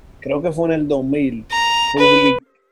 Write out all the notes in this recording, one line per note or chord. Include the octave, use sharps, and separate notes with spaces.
A#5
B4